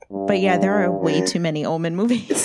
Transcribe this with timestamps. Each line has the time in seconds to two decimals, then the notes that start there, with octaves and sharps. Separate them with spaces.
0.12 G2
0.41 G2
0.69 G2
0.99 F#2